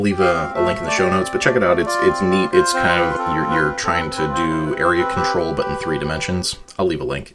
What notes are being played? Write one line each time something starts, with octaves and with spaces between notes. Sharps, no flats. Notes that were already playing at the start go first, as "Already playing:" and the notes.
G4
F5
C4
A3 E5
A3
D5
G4
C4
A3
A3
F4 D5
C4
F4
F4 C5
C4 C5
F4 B4
C4 A4
F4
B4
C4
C4 A4
B4
C4
B4
F4 C5
E4 C5
C4 B4
C5
C4
B4
G4 B4
G4
G4
G4
G4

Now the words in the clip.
leave a, a link in the show notes, but check it out. It's it's neat. It's kind of you're you're trying to do area control, but in three dimensions. I'll leave a link.